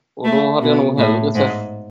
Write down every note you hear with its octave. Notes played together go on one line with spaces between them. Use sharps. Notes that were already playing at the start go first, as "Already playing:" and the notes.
A3
B2
A2
G#2